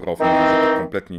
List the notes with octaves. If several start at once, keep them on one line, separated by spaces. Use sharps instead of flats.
D#3 E3 C4 D#4